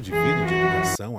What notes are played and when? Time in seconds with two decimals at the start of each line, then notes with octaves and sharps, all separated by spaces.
0.11 F#2 E3 G#4
0.46 F#4